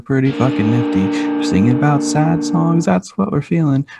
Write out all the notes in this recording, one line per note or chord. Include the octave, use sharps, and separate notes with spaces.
D3 A#3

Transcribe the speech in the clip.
pretty fucking nifty. We're singing about sad songs, that's what we're feeling.